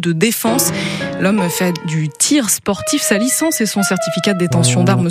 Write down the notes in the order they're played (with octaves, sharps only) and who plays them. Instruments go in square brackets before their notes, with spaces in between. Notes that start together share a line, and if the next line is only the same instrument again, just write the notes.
[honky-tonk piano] E2 A#2 E3 C#5 D6
G#1 G3
B1 C#4 G#6
A4 A#4 B5
[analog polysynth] D#5
B6
F5
E5
B2